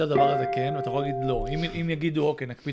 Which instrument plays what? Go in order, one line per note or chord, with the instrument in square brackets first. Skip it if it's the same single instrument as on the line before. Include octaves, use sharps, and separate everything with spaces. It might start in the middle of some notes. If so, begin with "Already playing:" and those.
[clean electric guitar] G4 F5